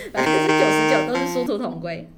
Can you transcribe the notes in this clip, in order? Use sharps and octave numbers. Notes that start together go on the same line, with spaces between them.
C3
D#3
D#3
F3